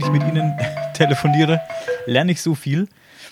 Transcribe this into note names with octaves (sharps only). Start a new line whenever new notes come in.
D3 G3 B3 D4
E5
F5
D#5
E5
F5
F#5
E5
E5
B4